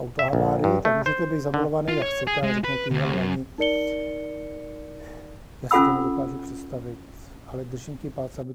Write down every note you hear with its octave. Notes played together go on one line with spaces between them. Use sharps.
E5
A#1
G2
A3
C5
D3
F4
C#5
G#4
G#3
B4
D2
F#2
D#4 A#4 D5 C#7 G7
C#4 F4 A4 F#5 B5 E6